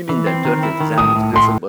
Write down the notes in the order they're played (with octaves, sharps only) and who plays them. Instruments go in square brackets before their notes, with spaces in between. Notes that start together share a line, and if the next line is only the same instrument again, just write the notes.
[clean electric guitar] E3
C4
D#3
E4
D#3
[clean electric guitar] A2 [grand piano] D#6
[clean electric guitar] A2
[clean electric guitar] A2 [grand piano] C6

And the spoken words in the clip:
minden történt az elmúlt időszakban,